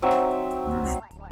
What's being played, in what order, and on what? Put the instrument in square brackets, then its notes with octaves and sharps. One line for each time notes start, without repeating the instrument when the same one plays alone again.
[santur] F#3 C4 D#4 E5